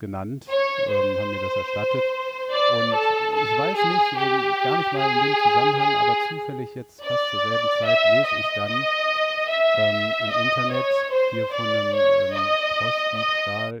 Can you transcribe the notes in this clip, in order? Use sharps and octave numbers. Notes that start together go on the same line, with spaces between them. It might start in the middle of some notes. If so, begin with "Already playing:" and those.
C#5
C5
D5
A4
A4
G#4
G4
G#4
G#4
D5
E5
D#5
D#5
E5
D#5
C#5
C5
D5
C#5
D#5
D#5